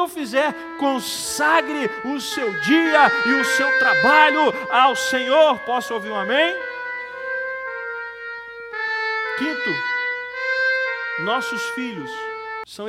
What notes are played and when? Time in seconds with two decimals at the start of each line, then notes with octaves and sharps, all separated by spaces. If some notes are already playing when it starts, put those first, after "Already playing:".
0.18 E4
1.25 A4
2.31 G#4
2.85 A#4
3.38 C5
4.45 C5
5.53 C#5
6.06 C5
6.59 B4
7.13 C5
7.66 A#4
8.73 A4
9.26 B4
10.34 C5
10.87 A#4
11.94 A4